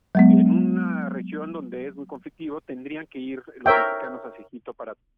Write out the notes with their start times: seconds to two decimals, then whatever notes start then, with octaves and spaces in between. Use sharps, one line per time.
0.15 F#3 G#3 B3
3.66 A#4 C#5 E5 G5